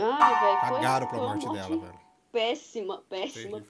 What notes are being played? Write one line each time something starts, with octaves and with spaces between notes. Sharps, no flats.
F#5 A5 A#5 C6 D6